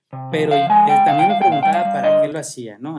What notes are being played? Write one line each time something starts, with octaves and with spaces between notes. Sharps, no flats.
C3
F3
F3 F5
G#3 G#5
G#3 G5
C3 F5
G5
G3 F5
A#2 G5
F5
G3 G5
F5
G3
D3 D#5